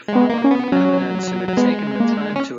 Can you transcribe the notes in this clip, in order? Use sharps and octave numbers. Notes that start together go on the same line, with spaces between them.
G#3
B3
A#3
C#4
B3
F#3 C#4
F#3
G#3 B3
A#3
C#4